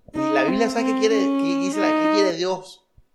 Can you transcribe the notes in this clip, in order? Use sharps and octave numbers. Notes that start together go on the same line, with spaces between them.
D#4
C4
C4
C#4
D#4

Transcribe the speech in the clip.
Y la Biblia sabe qué quiere, qué, dice, qué quiere Dios.